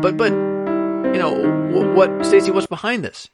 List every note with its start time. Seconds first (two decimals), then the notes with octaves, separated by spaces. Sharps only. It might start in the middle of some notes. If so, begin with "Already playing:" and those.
Already playing: D#3
0.28 G3
0.67 E4
1.04 C4
1.43 D#3
1.81 G3
2.20 E4